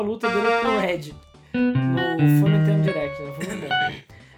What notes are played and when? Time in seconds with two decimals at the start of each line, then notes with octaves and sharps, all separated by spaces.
0.23 A#3
0.44 A#3
0.64 C4
1.54 B3
1.75 C3
1.97 F#4
2.19 D3
2.46 D#3
2.88 C#5
3.71 F#5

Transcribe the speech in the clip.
luta dele com o Red no Foi Nintendo Direct, né? Foi muito bom.